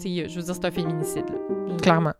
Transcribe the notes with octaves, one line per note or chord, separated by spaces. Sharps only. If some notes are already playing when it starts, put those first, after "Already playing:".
Already playing: F3
D#4
F3
G4
D#4 F4
G4
D#4 F4
G4
G3 G4
G4
G3 G#4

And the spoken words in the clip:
Je veux dire, c'est un féminicide, là. Clairement.